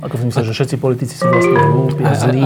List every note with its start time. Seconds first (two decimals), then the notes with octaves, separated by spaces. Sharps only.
1.22 F3
1.33 F4
1.44 G4
1.56 D3